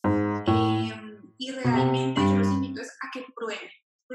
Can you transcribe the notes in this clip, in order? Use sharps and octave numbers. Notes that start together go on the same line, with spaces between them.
G#2
A2
B2
C3
G2